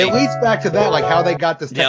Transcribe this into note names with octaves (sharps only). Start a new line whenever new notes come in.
E5
C#3 C#5 F#5
C#3
B4
C#3 A4 C#5
E5
C#5 F#5
C#3